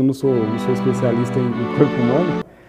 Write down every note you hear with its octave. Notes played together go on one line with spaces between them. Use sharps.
B2 G3 B3 E4
F3 A3 D4 F#4 A4